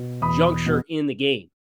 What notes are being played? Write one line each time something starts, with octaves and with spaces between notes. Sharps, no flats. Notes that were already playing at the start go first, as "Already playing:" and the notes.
Already playing: B2
E2 B5 D#6
B2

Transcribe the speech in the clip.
juncture in the game.